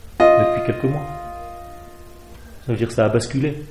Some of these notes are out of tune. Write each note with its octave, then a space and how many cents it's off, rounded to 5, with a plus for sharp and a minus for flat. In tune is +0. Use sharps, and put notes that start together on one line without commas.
F4 +0 D#5 +0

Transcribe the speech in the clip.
depuis quelques mois. Ça veut dire que ça a basculé.